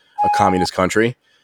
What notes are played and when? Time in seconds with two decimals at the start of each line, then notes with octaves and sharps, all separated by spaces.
0.18 G#5